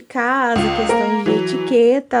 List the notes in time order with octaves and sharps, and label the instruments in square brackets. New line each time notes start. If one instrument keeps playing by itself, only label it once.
[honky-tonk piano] C#2 F4
A#3 A#4
E3 F#3